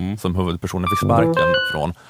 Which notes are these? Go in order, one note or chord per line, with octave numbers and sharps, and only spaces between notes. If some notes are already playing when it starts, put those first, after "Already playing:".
D6
G1
E3
C5
F#6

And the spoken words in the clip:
som huvudpersonen fick sparken från,